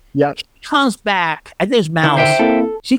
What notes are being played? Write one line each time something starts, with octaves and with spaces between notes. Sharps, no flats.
D3 D#3 E4
C5 E5 G5
A#3 C4 E4 A4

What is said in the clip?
Yeah. She comes back. Think it's Mouse. She